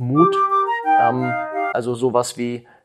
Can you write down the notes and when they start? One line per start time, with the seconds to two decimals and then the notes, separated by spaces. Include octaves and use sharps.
0.15 G4 D6
0.32 D6
0.50 A#4 D6
0.66 A#5
0.83 D#4 G5
1.17 D#4 F5
1.52 G4 F5